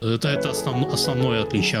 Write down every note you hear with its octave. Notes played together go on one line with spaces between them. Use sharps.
F#1 F#2 E3 C#5
B4
A4
G#4
F#4
D#2 C#3 E3 G#4
B4
A4
A4
G#4
D#3 F#3 G#4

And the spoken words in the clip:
Это, это основ, основное отличие.